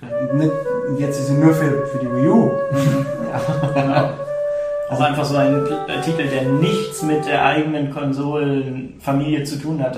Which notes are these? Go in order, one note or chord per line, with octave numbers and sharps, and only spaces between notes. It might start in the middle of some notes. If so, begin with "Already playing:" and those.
D5
C#5
C#5
B4
B4
C#5
D5
C#5
D5
C#5
C#5
D5
D5
A4
G4
F#4
B4
C#5
B4
A4
G4